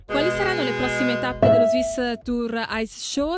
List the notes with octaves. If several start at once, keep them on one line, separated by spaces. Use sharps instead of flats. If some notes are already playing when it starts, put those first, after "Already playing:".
B2 G#3
E5